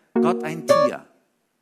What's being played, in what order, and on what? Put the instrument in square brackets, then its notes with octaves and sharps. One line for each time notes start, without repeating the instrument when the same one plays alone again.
[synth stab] A#3 F#4
[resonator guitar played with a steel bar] C#5 D5